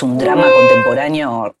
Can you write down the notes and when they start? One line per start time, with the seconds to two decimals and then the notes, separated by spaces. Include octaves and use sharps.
0.14 A3
0.21 F#4
0.29 D4
0.37 C5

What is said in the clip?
un drama contemporáneo